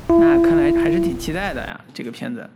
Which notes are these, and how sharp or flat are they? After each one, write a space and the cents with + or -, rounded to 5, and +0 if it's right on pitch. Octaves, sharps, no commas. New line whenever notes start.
E4 +35